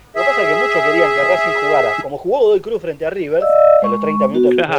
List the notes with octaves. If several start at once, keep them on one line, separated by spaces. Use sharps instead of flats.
G#4 E5
D5 D#5 F5 E6
G#3 C#6
B3 F#4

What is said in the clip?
Lo que pasa es que muchos querían que Racing jugara, como jugó Godoy Cruz frente a River, que a los 30 minutos Claro.